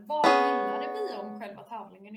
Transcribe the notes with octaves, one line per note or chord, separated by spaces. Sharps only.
B3 C#4 G#4